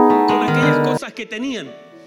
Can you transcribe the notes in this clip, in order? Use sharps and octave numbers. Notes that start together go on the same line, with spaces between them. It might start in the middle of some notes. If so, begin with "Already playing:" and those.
Already playing: B3 D#4 G#4
A3
G#3
D#3
D3